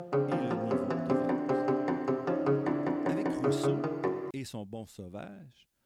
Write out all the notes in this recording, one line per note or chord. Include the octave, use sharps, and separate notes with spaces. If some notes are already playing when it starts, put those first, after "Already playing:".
Already playing: F3
C#3 C4 D4
F3 A#3 C4
F3 A#3 C4
C3 B3 C#4
E3
C3 C4 D4
F2
C3 C4 D4
C3
F2
C3
F3 C#4 D#4
C#3
F2 D4 E4
F2
F2 C#4 D#4
F2
C#3 D4 E4
C#3
D#3
F#2